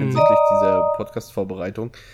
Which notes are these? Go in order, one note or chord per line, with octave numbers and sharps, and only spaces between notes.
D5 D#5 A#5 D#6